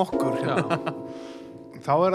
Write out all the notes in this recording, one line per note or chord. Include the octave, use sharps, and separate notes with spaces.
C4 C#4 E4 F4 G#4 A#4